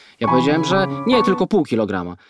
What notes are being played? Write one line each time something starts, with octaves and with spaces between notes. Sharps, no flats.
C#6
E3 G#5 B5
C#3
C#3 B5 D6
C#4
B3 A5 C#6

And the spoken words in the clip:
Ja powiedziałem, że nie, tylko pół kilograma.